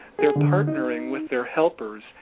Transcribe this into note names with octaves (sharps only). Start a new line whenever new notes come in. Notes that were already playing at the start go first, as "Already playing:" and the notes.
G#4
D3
D#4